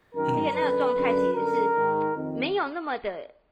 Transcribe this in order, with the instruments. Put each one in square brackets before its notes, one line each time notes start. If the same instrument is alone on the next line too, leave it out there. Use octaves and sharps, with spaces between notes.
[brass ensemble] F#2 D#3 A#4
F#2 D3 B4
F#2 D3
F#2 D3 A#4
G#2 D#3
F2 D#3